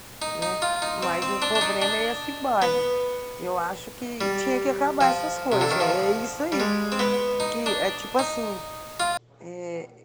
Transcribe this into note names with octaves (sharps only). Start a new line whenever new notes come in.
D#4
D#4
F4
D#4
C4
C4
D4
D4
D#4
D4
B3
G3
F3
C3
D3
D#3
F3
G3
G#3
C4
B3
D#4
D4
D#4
F4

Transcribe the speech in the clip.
né? Mas o problema é esse bairro. Eu acho que tinha que acabar essas coisas. É isso aí. Que é tipo assim, é,